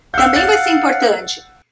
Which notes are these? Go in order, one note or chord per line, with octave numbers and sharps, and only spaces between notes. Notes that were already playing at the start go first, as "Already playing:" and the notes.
F5 F#5 E6 G6
A6